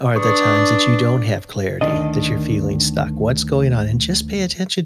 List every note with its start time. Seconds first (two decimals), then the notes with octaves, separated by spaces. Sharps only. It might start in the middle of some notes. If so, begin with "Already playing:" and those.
0.16 D4 B4 C#6 D#6
1.81 D2 D#3 D4 D#5